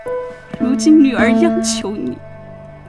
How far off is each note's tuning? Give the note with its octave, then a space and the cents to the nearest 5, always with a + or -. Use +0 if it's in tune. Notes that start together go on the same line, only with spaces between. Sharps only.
B4 +15
A3 +10
A3 +30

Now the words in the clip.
如今女儿央求你，